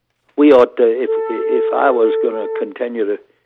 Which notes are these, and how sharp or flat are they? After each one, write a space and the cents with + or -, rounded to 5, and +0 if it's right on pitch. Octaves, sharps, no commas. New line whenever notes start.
A4 +15